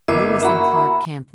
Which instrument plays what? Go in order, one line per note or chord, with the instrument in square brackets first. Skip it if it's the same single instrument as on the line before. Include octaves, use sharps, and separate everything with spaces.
[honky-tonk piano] G1 A#3 E4 [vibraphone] D#5 D6
[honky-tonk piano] A#3 E4 F#4 [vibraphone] E5 A#5 B5